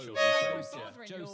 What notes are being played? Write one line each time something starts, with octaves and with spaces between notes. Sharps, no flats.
C#5 D#5